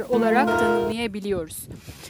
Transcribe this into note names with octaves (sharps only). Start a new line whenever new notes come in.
A3 F4
B2 D#4 A#4 E5